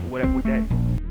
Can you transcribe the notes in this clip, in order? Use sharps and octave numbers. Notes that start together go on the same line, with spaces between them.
C4
A3
A#1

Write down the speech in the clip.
What, what that